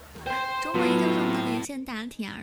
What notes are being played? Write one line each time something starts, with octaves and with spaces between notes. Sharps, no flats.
C5 G5 C6
A2 F#3 B3 F4